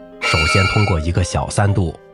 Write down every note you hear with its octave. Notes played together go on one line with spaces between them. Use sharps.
E6 F6 C#7 D7